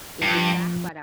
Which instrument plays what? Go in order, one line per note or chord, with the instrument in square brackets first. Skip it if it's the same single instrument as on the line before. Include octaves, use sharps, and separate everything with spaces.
[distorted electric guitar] G2 [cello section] F3